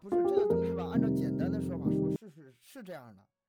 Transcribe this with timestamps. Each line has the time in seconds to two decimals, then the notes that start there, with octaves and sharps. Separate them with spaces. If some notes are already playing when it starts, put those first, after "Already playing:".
0.12 F4
0.24 G4
0.37 G#4
0.50 F2 A#4
0.94 C3 D#3 G3
1.40 F2
1.84 C3 D#3 G3